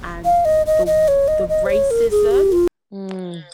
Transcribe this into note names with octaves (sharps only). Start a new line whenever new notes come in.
F5
D#5
D#5
D#5
C#5
D#5
D#5
C5
C#5
A#4
G#4
G4
F4